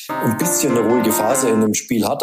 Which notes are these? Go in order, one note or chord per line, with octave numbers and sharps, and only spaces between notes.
C3 D#4
F3 D4
C3 C4
D4
F3
D#4
C3 C4